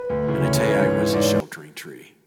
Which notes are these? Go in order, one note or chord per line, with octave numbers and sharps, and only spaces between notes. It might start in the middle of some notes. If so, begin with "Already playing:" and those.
Already playing: B4
D2
C#3 E3
D2 C#5
C#3 E3 B4
C#5
G#2
E3
C#5
G#2 D5